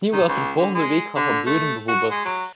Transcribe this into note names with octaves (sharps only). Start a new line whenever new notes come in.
D#3
C#2
D3
G#3
D3
A3
F#4
G#3
F#3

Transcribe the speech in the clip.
niet wat er volgende week gaat gebeuren, bijvoorbeeld.